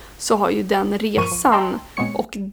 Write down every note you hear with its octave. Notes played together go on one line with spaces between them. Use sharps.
G2 A#2 F3 A#4 C#6 D#7
F3
D#5 G5 A5 A#5 C6 E6
A#2 G#3 B3 C4 C#5 C#7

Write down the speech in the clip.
Så har ju den resan och